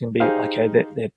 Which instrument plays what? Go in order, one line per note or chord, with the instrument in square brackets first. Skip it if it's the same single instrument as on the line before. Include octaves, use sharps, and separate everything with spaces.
[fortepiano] D#4 G4 G#4 C5 F5